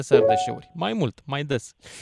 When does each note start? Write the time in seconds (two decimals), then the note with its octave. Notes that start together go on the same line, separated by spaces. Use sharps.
0.13 A4
0.21 C#5
0.28 F#5